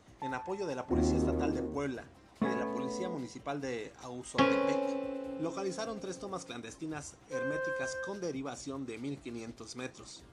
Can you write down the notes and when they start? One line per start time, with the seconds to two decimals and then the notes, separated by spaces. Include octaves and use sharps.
0.22 A5
0.90 D#2 D#3 C4 F4 F#4
2.42 A3 B3 C#4 G#4 C#5
4.38 C4 C#4 A4 B4
7.30 C5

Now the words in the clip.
en apoyo de la Policía Estatal de Puebla y de la Policía Municipal de Auzotepec, localizaron tres tomas clandestinas herméticas con derivación de 1500 metros.